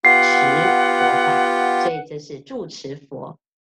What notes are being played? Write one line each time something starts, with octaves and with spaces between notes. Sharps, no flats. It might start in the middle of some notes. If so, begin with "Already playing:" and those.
B3 F4 G4 F#5 C7